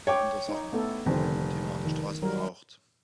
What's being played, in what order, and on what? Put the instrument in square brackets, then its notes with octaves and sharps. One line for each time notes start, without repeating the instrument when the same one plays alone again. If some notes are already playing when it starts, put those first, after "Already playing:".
[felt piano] C#5 G5 D6
[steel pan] D#4
A3 B3 A4
[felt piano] F1 [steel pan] D3 D#3 C4
[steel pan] D#3
F#3 G3 A#4